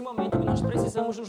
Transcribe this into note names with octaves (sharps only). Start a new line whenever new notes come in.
G3 A3 C#4 F#4 G4
C2 A2 D4 F4 C5 E5
G1 D2 A2 C4 G#4 F#5
A1 C5
C2 A2 D#3 A#3 G4 C5
A3 A#3 F5